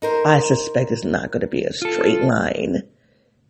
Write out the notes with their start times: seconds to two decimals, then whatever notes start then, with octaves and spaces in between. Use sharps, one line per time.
0.02 D#4 A#4 C5
1.82 F4 A4